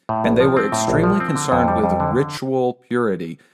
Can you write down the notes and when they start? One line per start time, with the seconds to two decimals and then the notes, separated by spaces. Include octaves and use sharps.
0.09 A2
0.24 A#1
0.40 F3
0.57 C4
0.72 A2
0.88 A#1
1.04 F3
1.20 C4
1.36 D3
1.52 F2
1.68 G3
1.84 F2
2.00 D3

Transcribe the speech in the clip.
And they were extremely concerned with ritual purity.